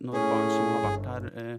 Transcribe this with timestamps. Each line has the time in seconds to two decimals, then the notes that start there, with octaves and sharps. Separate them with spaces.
0.13 A2 C#4 G#4
0.80 G1